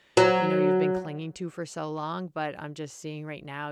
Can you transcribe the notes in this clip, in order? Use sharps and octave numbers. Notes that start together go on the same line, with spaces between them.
F#3